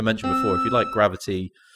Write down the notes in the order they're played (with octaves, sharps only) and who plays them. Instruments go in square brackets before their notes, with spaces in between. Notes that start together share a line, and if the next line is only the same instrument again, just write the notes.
[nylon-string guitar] C4 [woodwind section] E6